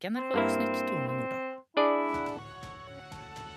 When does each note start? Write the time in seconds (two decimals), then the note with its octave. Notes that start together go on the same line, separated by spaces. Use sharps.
0.17 C4
0.34 G2 A#3 E4
1.07 C4
1.77 D4 E4 G#4 D5